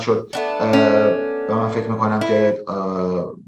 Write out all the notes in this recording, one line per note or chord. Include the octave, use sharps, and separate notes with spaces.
A3 B3 D4
C#4
E4